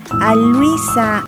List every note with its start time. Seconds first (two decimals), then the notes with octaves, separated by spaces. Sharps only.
0.11 A2 E3 G#3 E6
0.28 D#6
0.43 C#6
0.58 C#6
0.73 D#6
0.88 E6
1.04 E6